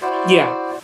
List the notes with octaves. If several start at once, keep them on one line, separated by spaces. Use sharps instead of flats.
E4 F#4 C5 D5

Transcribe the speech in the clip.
Yeah.